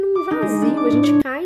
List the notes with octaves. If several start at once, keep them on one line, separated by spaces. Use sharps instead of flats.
D6
D#4
G#3
D4
D6
A2
C#5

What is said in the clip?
num vazio, a gente cai